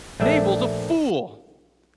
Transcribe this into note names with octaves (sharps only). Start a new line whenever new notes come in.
A#1 A3 D4 E5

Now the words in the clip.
Nabal's a fool.